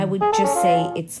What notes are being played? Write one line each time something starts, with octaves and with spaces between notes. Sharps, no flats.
G#4
A4
C#4
F4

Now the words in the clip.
I would just say it's